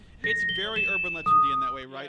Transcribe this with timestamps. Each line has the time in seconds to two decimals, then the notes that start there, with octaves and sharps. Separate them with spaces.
0.24 A#6
0.49 G7
0.76 E7
1.26 D#6